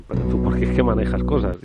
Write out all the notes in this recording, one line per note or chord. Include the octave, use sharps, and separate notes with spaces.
B1 B2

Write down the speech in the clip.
pero tú, porque es que manejas cosas.